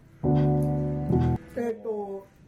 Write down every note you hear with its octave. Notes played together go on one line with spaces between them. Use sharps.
D2 D3 B3 D4 F#4
E1 E2 B2